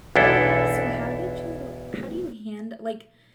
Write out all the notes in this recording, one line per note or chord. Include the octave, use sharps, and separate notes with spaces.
B1 E2 D4 E4 A4